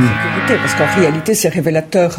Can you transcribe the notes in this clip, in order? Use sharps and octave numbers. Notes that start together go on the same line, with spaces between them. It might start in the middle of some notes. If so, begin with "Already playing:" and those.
Already playing: A2 E3 A3
G#2 D#3 G#3 C#4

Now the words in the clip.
d'insécurité, parce qu'en réalité, c'est révélateur.